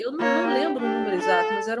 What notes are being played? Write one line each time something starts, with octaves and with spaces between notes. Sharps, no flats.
A#3 C#5
G4
D4 G4
A4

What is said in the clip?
eu não, não, lembro o número exato, mas era